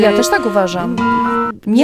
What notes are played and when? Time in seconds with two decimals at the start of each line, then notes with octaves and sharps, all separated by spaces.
0.02 F4 D#5
0.98 A#3 B5 F6
1.24 A#4 E6 F#6